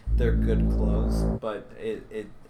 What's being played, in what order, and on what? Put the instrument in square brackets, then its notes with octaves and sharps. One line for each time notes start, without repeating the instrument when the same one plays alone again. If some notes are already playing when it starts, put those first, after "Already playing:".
[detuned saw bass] A1